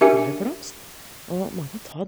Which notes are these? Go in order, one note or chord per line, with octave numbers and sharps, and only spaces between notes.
D4 G4 A#4 E5 G#5 C#7